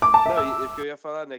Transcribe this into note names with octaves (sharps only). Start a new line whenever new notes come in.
D6
A5
E5
E6